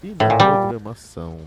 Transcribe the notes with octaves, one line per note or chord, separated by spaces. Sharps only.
A2
A#2
G3